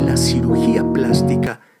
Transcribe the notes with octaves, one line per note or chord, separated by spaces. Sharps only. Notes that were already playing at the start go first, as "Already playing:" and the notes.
Already playing: E2 B2 A#3 C#4 E4
E3 A#3 D#4 F#4
F#2 C#3 F#3 A#3